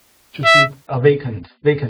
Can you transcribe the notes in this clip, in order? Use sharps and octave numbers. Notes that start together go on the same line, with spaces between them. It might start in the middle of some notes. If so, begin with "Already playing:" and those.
E5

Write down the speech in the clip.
就是 Awakened, weakened.